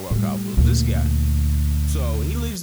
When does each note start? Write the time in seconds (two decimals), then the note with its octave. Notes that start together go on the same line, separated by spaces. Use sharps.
0.11 A2 G3
0.57 D2 A#2